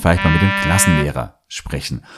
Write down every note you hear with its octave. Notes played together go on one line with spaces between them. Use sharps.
G3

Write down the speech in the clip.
vielleicht mal mit dem Klassenlehrer sprechen.